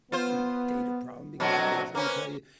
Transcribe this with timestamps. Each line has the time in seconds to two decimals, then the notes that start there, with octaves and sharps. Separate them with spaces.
0.12 B3 F4 C5
1.40 B2 F#3 A3 C4 D4 F#4
1.95 A#3 C4 C#4 B4